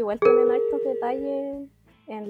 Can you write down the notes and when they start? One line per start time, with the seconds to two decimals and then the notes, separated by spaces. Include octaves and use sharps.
0.22 G#4 A#4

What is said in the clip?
igual tienen altos detalles en